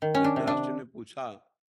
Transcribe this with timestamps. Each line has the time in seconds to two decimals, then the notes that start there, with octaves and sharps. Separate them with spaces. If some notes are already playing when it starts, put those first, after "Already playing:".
0.02 D#3
0.15 C#4
0.24 D4
0.36 C3
0.47 D4